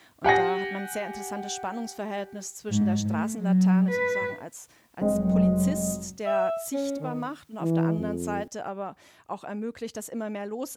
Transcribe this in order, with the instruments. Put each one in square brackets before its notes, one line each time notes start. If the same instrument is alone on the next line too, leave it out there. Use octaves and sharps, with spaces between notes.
[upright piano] G4 F#5 G#5 A#6
[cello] G#2
A3
F#3
B4
[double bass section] F1 F#3 [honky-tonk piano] G#3 C4
[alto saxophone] E5
C#4
D#3
[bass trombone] E3
F2